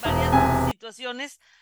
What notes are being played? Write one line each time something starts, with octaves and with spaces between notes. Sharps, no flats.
E1
C3 G#5